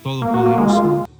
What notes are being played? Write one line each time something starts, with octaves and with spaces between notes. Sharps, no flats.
A#3
F#4
A#3
G#3
F4